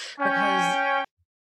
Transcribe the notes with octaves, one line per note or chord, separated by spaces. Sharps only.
C#4 G5